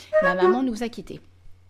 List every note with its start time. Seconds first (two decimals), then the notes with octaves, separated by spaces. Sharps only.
0.13 D#5
0.23 C#5
0.41 F#4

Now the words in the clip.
ma maman nous a quittés.